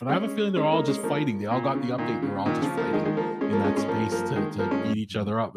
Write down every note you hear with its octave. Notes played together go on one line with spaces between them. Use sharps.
G#3 C#4
G#3 C#4
A#3 D#4
G#3 C#4
F3 A#3
A#2
C#3
A#2 D#3
C#3
A#2 D#3
C#3 F3
F3 A#3
D#3 G#3
D#3 G#3
F3 A#3
G#3 C#4
F3 A#3
G#3 C#4
G#3 C#4
F3 A#3
F3 A#3
D#3 G#3
F3 A#3
G#3 C#4